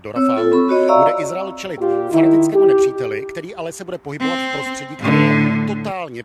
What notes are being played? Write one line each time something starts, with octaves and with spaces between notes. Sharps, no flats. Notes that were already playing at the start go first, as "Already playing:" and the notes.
C4 C#5 E6
F4 A4
C4 B5 C#6
F#4 C#5 D#5
D5 E5 F5 A#5 C#6 E6
A#2 F4 G4
D#3 E4
G4
C4
A2 D3